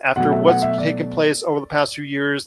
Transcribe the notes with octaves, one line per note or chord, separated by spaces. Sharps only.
B2 F#3 A3 F#5
E5
F#5
E5
D5